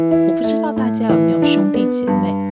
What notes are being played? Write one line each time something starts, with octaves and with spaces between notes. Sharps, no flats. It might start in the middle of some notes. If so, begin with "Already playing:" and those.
Already playing: E3
E4
A3
A2
E3
D4
B3
G2